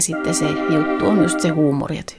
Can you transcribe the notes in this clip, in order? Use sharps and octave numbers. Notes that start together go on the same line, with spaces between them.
C4 D#4 G4 F5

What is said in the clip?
sitten se juttu on just se huumori, että